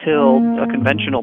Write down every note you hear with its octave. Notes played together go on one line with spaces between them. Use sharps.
A#3
G#2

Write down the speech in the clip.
tilled, a conventional